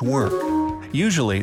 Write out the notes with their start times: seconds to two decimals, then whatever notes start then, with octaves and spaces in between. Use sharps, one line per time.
0.02 C#4
0.12 G#4
0.22 F#4
0.31 C#5
0.41 D#4